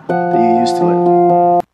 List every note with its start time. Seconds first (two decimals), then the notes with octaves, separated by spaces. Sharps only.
0.09 F3 F#5
0.33 F3
0.56 F4
0.81 F3
1.06 F4
1.29 F3